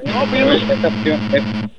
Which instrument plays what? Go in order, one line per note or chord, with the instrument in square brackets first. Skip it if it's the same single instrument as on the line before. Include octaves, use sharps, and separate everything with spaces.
[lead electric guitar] A2 G#3